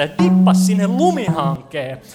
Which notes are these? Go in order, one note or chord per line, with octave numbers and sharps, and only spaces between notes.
F#3
E3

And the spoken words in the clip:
ja dippas sinne lumihankeen.